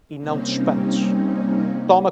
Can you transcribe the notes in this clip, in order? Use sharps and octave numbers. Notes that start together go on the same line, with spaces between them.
C3 G3 A#3 C4 C#4 D#4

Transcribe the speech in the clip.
e não te espantes. Toma